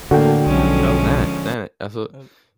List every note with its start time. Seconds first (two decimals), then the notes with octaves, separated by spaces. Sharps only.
0.11 A2 D3 A#3 F#4 A4 G5
0.47 B1 F3 G#3 C#4